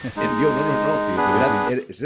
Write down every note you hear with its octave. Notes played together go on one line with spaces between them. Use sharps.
G#3 D#4
B3 D4 G#4 B4